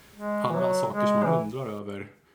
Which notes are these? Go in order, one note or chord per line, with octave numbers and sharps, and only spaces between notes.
G#3
E3
F#3
G#3
E3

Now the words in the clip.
alla saker som man undrar över